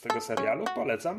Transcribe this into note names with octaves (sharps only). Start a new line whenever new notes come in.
A4
C#4
F#4